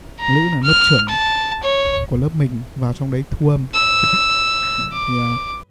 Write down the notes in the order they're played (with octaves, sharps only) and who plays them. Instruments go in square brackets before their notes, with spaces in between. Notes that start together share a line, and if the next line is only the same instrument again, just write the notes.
[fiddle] A#5
F6
A5
C#5
[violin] E6
D6